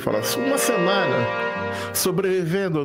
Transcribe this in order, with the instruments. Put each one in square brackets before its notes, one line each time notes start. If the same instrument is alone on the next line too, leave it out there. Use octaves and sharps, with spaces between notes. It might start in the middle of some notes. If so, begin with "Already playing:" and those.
[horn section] F3 G3 A#3